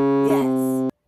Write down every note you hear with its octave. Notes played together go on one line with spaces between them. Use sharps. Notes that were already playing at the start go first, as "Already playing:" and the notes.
Already playing: C#3
C#3
C3